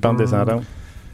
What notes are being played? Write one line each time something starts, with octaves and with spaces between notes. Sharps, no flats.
B2